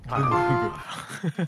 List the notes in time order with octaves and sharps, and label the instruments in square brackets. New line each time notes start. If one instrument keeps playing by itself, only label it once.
[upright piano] D#6
D6
[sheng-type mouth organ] F4 [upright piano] A5 C6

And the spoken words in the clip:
はいはいはい。